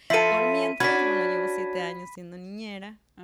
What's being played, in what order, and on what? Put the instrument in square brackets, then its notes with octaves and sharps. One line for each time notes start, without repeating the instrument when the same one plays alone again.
[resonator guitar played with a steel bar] F3 F4 A4 [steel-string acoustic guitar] E4 [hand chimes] E5 [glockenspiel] B6 D#7
[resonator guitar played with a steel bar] C#4 D4 [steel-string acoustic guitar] F#4 D5 [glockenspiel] B5 B6 [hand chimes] G#6